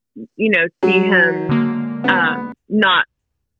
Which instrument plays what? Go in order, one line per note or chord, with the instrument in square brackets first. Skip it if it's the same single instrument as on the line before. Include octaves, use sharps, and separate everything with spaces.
[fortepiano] F#3
[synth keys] D3 G#3 A#3
[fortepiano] B3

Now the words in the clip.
you know, see him, um, not